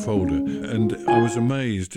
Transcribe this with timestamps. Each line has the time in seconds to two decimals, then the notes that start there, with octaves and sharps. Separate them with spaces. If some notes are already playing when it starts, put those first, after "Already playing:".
Already playing: G#3
0.16 C#4
0.47 G#3
0.77 F4
1.08 F4 G#5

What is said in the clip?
folder. And I was amazed.